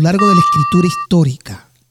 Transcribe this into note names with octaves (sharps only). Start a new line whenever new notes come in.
D6 A#6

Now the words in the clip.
largo de la escritura histórica,